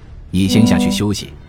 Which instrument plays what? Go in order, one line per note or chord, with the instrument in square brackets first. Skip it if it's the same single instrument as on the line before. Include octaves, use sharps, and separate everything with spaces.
[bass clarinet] G3 [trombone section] B3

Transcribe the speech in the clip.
你先下去休息，